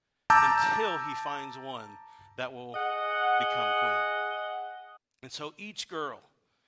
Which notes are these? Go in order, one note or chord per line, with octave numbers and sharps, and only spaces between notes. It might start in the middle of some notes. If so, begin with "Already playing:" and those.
A5 A#5 D6 E6 G6
G#4 D#5 F#5